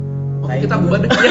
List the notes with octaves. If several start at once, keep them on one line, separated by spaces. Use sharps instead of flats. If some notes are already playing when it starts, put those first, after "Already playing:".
Already playing: F#1 F#2 C#3
F3